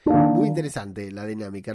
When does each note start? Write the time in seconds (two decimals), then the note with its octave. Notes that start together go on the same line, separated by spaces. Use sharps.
0.06 D4
0.10 A#3
0.14 D#3